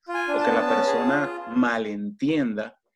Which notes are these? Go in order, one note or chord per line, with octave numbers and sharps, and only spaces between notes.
F4
G#5
D4
A5
B3
C#4
G#4
F4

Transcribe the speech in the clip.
o que la persona malentienda